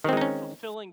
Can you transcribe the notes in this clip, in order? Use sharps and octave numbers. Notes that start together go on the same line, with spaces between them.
D#3 G#3 C4 C#4 D#4